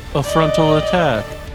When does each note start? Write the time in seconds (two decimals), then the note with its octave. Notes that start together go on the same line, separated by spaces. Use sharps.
0.24 D5 D#5